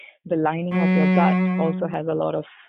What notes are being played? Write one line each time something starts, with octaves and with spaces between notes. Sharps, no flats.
F#3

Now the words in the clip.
the lining of your gut also has a lot of